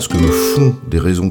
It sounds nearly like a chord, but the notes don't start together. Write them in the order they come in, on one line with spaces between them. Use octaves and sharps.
C4 C#5 G4 B4 A4